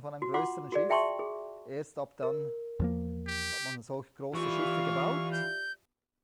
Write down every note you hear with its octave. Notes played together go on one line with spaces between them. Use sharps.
F#4
F4 F#5 C6 D6
F#4 G#4 D5
G#4 E5 G5 A5 C6 C#6
G#4
A#4
E2 F3 A#3
G4
E3 F4 G4 D5 E5 F5 C#6
G6